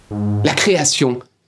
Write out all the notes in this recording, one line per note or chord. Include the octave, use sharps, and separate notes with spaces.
G#2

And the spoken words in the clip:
La création